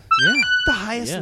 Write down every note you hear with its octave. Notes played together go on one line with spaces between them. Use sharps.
E6
G6
F#6
D7
F#6